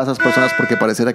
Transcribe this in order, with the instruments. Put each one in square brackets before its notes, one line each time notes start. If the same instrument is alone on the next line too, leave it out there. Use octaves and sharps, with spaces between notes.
[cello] E4 [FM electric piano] F#6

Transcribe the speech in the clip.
a esas personas porque pareciera